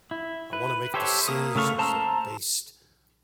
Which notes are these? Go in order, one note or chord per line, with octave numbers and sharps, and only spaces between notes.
E4
B4
G4 A4 C5 C#5 E5
A#3 D#6
C#3 A3 A4 F5 C#6
C5 A5 A#5 C6 E6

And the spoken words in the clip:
I want to make decisions that are based